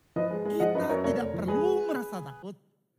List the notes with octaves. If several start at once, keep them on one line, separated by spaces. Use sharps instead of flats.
F3 B4 D#5
G#3
G#3
F3 D#5 F#5
F#2 B4 D#5
F#2 A#4 C#5
F1 A#4 C#5
F1
F3
G#3 G#4 B4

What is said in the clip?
Kita tidak perlu merasa takut